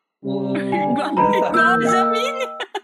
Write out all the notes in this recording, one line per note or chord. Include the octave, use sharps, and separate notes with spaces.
G3
G#5
B4 D#5 A#5 B5
A#3 A#4 E6 G6
D#5 G5 E6